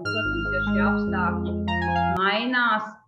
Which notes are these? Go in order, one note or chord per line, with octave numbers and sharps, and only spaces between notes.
G#2 F6
G#1
G#2
G#3
G#3
F2
F2
F2
F3 A#5
G#5
F3
F5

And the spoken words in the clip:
Un, protams, ja šie apstākļi mainās,